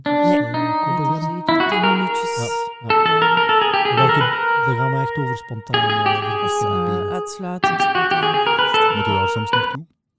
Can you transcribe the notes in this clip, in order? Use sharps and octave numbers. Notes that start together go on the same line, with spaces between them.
D4
D#4
E4
F#4
G#4
A#4
A#4
A4
A4
A#4
A#4
A4
G#4
G4
G#4
A4
A#4
B4
A#4
G#4
G#4
G4
G#4
G4
G4
F#4
G4
G#4
G#4
A#4
B4
A4
A#4
B4